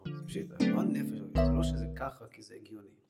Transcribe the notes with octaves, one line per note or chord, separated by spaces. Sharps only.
D3 F3
D3 F#3 A3 B3 C4 D4
B1 D#3 B3 A#4 C#5 E5